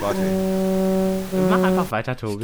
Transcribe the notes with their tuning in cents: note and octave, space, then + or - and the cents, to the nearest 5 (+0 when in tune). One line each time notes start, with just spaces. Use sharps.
F#3 +40
F#3 +5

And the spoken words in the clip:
Warte eben. Mach einfach weiter, Ich Tobi.